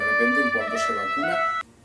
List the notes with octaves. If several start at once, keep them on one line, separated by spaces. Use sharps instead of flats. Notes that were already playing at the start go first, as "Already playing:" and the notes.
Already playing: D5
E5
D5
E5
F#5
E5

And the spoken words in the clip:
repente en cuanto se vacuna,